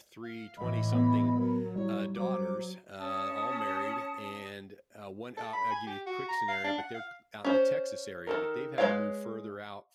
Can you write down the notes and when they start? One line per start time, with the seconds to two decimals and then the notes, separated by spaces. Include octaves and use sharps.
0.23 F5
0.57 A2 E3 D#5 B5
0.92 B3
1.36 F#3 A#4
1.76 G3 E4 C#5
2.16 F#3 C5 D6
2.99 C#4 A5 D#6
5.37 A4
5.53 B5
5.71 G#5
5.87 G4
6.07 F#4
6.29 A#5
6.48 F5
6.64 D4
6.78 F#5
6.94 F5
7.45 C#4 C5
8.27 D#3 A4 A#4
8.78 G#3 A#4 B4 C#5 F5